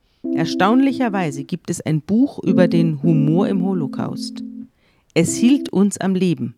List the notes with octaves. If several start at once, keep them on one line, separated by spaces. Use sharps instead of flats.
C4 E4
A3 C4
A3 C4
C4 E4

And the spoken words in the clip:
Erstaunlicherweise gibt es ein Buch über den Humor im Holocaust. Es hielt uns am Leben,